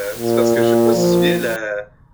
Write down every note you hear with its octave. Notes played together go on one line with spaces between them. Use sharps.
A#2
A#2
F3